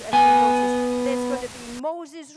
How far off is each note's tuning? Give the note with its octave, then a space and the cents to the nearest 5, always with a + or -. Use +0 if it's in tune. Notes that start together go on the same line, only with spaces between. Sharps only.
B3 +0 G#5 +0